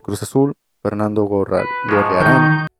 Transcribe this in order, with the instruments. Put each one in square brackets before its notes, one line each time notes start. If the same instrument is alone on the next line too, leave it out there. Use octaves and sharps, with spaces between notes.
[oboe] B4
[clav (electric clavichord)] G#2 F3 G#3 [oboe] C#6
[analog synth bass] D#3 [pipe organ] D#4 G6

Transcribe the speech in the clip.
Cruz Azul, Fernando Gorrearán